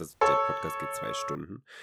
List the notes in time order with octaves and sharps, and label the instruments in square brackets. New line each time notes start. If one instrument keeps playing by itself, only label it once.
[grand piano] A4 C#5